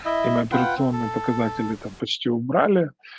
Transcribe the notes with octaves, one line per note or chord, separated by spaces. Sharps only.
E4 D#5 E5
F4 B4 F#5 G5
C4
A4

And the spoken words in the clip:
и мы операционные показатели там почти убрали,